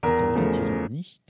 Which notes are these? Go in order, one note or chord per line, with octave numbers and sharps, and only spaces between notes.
E2 A#4
C#3 F3 A3